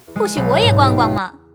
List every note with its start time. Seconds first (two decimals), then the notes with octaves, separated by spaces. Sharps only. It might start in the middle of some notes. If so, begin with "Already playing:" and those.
0.16 G#3
0.36 B1
0.63 G#2
0.84 G4
0.98 F4